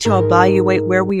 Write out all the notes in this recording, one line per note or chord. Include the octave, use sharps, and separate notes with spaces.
G#2 A#4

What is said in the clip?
to evaluate where we